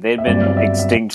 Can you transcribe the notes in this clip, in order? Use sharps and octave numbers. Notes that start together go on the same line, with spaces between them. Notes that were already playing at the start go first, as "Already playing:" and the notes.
E5
G1 G2 F#3 C4 D5
D5
E5
E5